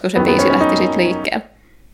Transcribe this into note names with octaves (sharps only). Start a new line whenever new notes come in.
F#2 D#3 B3
B3
C#4
C#4
D#4